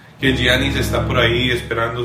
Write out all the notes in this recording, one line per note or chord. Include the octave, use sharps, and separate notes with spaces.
C#2 A2 D#3 E3 G#3